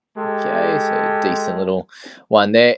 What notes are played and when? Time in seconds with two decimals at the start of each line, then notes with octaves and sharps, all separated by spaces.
0.17 G#3 G4 A4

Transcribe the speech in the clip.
Okay, so decent little one there.